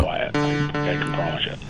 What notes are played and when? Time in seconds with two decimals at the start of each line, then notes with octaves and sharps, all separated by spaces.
0.34 D3
0.74 D3